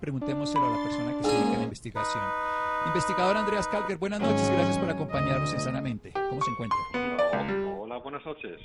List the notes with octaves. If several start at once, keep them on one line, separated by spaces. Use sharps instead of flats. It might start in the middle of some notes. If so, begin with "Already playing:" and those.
D4
B5 C6 A6
G#2 G#3 A#3 C#4 G#4
D#4 B4
G#1 F#3 G#3 C#4
D2 D#5
G4
C#6
C6
B3
D5
C#2
G3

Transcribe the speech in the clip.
Preguntémoselo a la persona que se dedica a la investigación. Investigador Andreas Kalker, buenas noches. Gracias por acompañarnos en Sanamente. ¿Cómo se encuentra? Oh, hola, buenas noches.